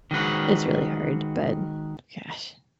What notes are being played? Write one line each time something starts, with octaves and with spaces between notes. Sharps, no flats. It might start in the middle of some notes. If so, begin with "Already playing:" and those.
D#3 G#3 F#4 B4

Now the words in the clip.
It's really hard, but gosh.